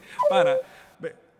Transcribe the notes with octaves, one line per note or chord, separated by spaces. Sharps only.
B5
D5
C#5
C5